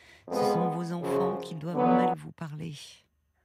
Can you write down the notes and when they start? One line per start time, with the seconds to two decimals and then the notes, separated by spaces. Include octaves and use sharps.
0.28 F2 F3 G#3 B3
1.00 F#2 C#3 F3
1.71 D3 F#3 B3